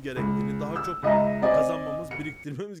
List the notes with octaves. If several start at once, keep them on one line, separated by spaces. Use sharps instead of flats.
C#2
E6
C#2 D#5 E5 A#5
C4 D5 D#5 G#5
C#7